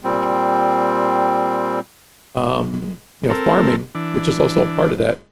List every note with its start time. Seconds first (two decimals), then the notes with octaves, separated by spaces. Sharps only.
0.04 A#2 G3 C4
3.29 C4 A4 A#4
3.95 E3 D4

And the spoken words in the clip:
future. Um, you know, farming, which is also a part of that,